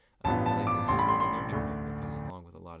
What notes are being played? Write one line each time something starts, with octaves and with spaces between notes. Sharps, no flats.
A1 G2 F3 B3 A5
A5
D6
A1 A2 G3 C6
B5
C6
C6
D2 D3 A3